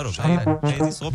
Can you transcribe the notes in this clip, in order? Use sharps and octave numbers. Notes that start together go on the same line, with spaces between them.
D#3
F3
D#3
D3
D#3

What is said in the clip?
rog, Șapte ai, ani. ai zis 8